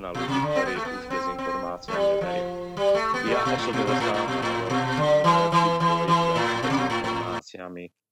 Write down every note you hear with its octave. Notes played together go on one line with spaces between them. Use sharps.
B2
C3
D3
C4
B3
A3
B3
C4
C4
A3
G3
F3
G3
A3
B3
G3
A3
A2
B2
A2
B2
B2
A2
A2
B2
A2
B2
D3
E3
E3
E3
E3
A2
B2
C3
B2
A2
A2